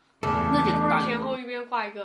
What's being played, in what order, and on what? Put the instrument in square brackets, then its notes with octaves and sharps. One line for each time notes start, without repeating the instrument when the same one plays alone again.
[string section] E2 [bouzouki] C#3 [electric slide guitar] A3 A4 [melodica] D4 G4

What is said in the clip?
那就是大前后一边挂一个。